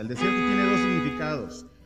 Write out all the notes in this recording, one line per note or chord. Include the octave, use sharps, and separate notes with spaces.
B3 G#4